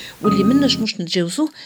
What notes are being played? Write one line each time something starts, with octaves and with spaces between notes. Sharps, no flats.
F2 C#3 G#3 D#6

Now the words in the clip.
واللي ما نجموش نتجاوزوه